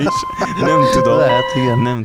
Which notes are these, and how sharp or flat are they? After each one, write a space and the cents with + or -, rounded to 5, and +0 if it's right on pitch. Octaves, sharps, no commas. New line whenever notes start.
C6 -5
C5 +0
B5 -15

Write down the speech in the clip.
is. Nem tudom. Lehet, igen. Nem